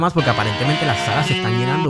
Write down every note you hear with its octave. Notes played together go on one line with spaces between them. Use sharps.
D#4 G4
G#3 F4
F#3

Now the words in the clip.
más porque aparentemente las salas se están llenando